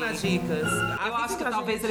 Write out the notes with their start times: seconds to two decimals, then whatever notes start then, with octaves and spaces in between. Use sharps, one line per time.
0.24 F3 F#3 B3
0.63 A2 F3 G#4 F6